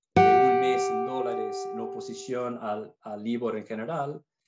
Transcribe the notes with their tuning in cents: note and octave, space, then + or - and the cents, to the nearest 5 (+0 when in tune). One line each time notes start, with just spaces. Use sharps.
G4 +0 F#5 +0